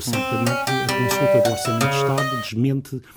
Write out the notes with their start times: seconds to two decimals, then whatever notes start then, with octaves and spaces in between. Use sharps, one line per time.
0.13 C4
0.46 C#4
0.67 G4
0.89 G3
1.11 G3
1.45 F#5
1.65 E4
1.81 C#3
2.18 D#5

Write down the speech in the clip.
certamente a consulta do Orçamento de Estado desmente